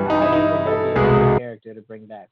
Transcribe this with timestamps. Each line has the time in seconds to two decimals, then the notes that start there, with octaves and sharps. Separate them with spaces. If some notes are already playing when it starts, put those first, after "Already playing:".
Already playing: G2 E3 G3
0.10 D#4
0.22 E4
0.33 D#4
0.67 A4
0.96 C2 B2 G#3 G#4